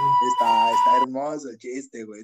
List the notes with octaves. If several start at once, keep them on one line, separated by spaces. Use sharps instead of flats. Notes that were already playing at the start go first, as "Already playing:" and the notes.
Already playing: B5
B5
A#5
B5